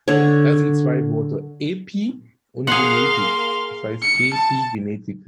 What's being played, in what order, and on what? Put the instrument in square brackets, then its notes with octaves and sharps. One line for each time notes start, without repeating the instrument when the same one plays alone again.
[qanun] D3 C#5
[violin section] A#3 F5 [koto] G#4 F#5 [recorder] C6
[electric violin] C#7
A5